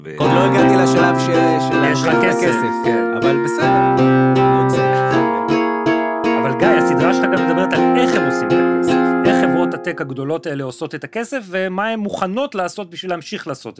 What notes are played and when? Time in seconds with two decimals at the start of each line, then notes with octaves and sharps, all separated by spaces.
0.20 C3 G3 A#3 C#4
0.58 C4 E4 G4 C5
0.96 C4 E4 G4 C5
1.34 C4 E4 G4 C5
1.72 C4 E4 G4 C5
2.09 A#3 F4 A#4
2.47 A#3 F4 A#4
2.84 A#3 F4 A#4
3.22 A#3 F4 A#4
3.60 C3 G3 C4 G4
3.97 C3 G3 C4 G4
4.35 C3 G3 C4 G4
4.73 C3 G3 C4 G4
5.11 A#3 E4 G#4 C#5
5.48 A#3 E4 G#4 C#5
5.86 A#3 E4 G#4 C#5
6.24 A#3 E4 G#4 C#5
6.62 F3 C4 F4 A#4
6.99 F3 C4 F4 A#4
7.37 F3 C4 F4 A#4
7.75 F3 C4 F4 A#4
8.12 F3 C4 F4 G#4
8.50 F3 C4 F4 G#4
8.88 F3 C4 F4 G#4
9.25 F3 C4 F4 G#4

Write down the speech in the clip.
ו- עוד לא הגעתי לשלב ש-. של להרוויח את כסף, הכסף. כן. אבל בסדר, אני עוד צעיר, כן. אבל גיא, הסדרה שלך גם מדברת על איך הם עושים את הכסף. איך חברות הטק הגדולות האלה עושות את הכסף, ומה הן מוכנות לעשות בשביל להמשיך לעשות